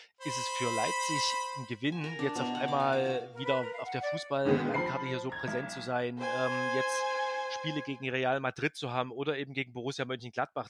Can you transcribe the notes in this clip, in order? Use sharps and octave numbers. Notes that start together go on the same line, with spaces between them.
C5 B5
G#5
A#4
D4
B2
F#5
D6
F5
D6
F#4
A#4
B4
A#4
F5
F#5
D5
D3 D#3 G#3 B3
F3 B5 C7
A#5 G#6
B1
C5 G#5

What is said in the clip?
ist es für Leipzig ein Gewinn, jetzt auf einmal wieder auf der Fußball-Landkarte hier so präsent zu sein, ähm, jetzt Spiele gegen Real Madrid zu haben oder eben gegen Borussia Mönchengladbach.